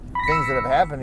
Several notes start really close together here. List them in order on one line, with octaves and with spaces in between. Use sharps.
B5 A#6 B6 C#7 E6